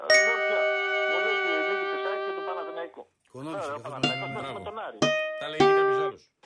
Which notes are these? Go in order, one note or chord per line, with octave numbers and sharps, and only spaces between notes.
G4 D#5 F#5 A#6 C#7
F5
D#5
G4